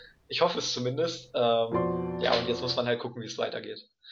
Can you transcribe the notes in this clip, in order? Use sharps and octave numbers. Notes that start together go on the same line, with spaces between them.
F2 B2 C5 D5 C6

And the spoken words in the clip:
Ich hoffe es zumindest. Ähm, ja, und jetzt muss man halt gucken, wie es weitergeht.